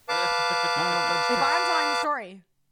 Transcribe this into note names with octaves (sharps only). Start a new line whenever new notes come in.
B4 F5 A5 D6